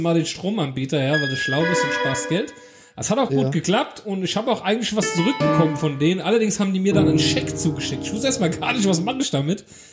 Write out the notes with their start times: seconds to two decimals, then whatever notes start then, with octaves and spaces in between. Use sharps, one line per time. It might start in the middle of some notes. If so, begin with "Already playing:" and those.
1.13 G#6
1.55 C4 D4 B4
5.02 A4
5.18 B5
5.40 D#3 D4
6.92 C#2 G2 D#3